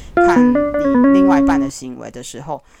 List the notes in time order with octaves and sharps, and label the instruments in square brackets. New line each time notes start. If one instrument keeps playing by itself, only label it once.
[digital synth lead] F4
B3
D4
D4
C#4
B3
C#4